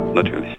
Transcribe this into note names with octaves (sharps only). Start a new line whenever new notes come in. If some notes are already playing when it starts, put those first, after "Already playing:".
Already playing: C2 A#2 F3 A4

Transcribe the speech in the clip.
Natürlich.